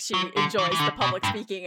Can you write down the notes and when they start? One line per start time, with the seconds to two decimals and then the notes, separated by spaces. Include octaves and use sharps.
0.14 F#3
0.37 D3
0.58 E3
0.72 E3
0.79 D3
1.01 B2
1.23 G2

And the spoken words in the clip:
she enjoys the public speaking